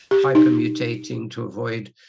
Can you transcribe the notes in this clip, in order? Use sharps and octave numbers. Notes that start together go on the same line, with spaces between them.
G4
D#4